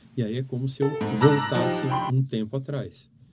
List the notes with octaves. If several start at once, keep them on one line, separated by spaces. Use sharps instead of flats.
A4
G#2
A5 A#5 D6 E6 F#6 A#6
F3 D#4 G4
G5 B5 C6